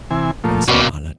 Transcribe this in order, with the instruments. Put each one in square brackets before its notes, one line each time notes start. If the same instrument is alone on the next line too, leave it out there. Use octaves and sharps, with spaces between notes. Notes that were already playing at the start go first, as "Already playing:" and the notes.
[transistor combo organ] C3 E3 G#5
A#2 F3 A3
[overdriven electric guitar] B2 A#3 [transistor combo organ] C#4 B4 D5